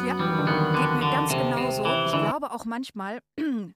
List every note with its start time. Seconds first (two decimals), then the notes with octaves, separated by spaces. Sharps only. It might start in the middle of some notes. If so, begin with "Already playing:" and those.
Already playing: F#2 F#3 B3
0.19 E3 G3
0.29 D#3
0.38 D3
0.47 D#2 D#3 B3
0.74 D3
1.02 D3
1.30 C3
1.57 C3
1.85 E3
2.13 D3 E3